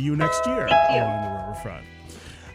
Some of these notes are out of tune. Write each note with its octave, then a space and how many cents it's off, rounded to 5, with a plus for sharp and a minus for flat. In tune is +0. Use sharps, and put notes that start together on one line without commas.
B4 +45 E5 -30
E5 +30 G#5 +0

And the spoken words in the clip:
you next year you. along the riverfront.